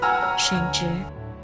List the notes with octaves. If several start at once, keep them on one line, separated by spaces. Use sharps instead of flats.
F#5 G#5 A#5 E6 F6